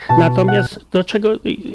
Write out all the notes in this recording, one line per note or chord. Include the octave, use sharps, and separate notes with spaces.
B2 A5
F#5